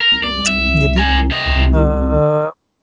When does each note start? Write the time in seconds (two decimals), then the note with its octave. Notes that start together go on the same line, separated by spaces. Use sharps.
0.01 A#4
0.23 D5
0.47 E5
0.98 A#4 G#5
1.31 C3 D#5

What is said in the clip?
Jadi eh,